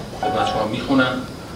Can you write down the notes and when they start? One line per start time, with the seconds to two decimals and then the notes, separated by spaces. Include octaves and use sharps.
0.23 C#5 F#5
0.39 G5